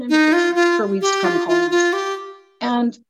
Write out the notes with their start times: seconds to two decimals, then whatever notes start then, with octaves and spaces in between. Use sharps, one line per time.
0.09 D#4
0.33 F4
0.55 F4
1.01 G4
1.24 F4
1.48 F4
1.71 F4
1.93 G4